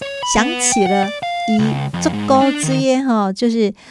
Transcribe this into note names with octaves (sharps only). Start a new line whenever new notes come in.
C#5
B5
B3
G5
F#5
D5
F5
C#2
F2
G#2
D4
D#3